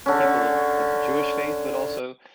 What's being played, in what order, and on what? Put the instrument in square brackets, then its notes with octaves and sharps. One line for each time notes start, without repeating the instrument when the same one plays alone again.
[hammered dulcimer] D3 C#4